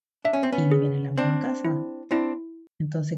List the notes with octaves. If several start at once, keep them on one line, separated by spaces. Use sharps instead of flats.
D4 E5
C#4
C4
B3 C#4
G#4
C4 D4 C5
E4
C4 D4 E4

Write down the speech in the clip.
Y viven en la misma casa. Entonces,